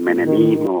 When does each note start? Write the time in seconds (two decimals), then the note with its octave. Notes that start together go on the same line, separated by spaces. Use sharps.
0.09 A#2
0.17 A2
0.25 D#3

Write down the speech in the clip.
menemismo